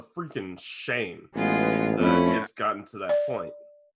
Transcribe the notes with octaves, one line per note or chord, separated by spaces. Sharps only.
A1 G#3 B3 F4
F2 A3 C#4 E4
D5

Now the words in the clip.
freaking shame that Yeah. it's gotten to that point.